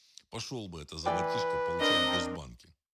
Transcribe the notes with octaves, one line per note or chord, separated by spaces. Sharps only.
E3 B4 D5 G5
C4 D4 A#4 D#5